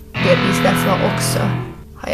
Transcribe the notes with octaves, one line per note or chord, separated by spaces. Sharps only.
B2 E3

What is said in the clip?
delvis därför också har